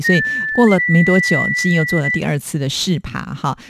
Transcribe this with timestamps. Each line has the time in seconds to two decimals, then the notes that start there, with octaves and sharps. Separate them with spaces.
0.04 A#6
0.15 A6
0.68 C7
0.78 B6
2.03 B6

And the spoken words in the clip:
所以过了没多久，志英又做了第二次的试爬哈。